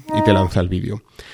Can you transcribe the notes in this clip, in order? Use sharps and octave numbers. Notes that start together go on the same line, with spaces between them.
D#4